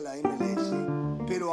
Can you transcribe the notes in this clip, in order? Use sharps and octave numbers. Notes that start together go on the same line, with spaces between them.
A#3 G4
G3 F4
G3 E4
D3 F4
D3
D2
A#3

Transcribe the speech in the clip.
la MLS. Pero